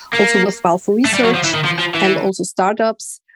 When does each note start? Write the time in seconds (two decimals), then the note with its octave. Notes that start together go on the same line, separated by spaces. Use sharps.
0.14 A#3
1.05 A3
1.14 G3
1.24 F#3
1.35 F3
1.44 E3
1.54 D#3
1.65 F3
1.79 F3
1.94 E3